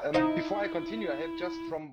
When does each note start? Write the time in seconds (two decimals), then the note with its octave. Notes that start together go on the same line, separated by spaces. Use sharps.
0.14 D#4 E4 C5 F5 F#5